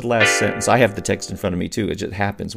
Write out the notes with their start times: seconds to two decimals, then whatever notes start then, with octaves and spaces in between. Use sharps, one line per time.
0.20 D4 F4 G4 A4 B4